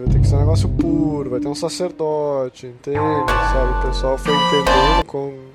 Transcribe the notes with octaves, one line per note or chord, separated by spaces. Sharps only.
G1 C2
D4
G#2 G#5 A5 C6
F#1 C#5 D5 A5 D6 F#6
F3 A#3 B5 D6
F#1 C#3 G#4 C5 D5 D#5 A5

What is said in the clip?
Vai ter que ser um negócio puro, vai ter um sacerdote, entende? Sabe, o pessoal foi entendendo como,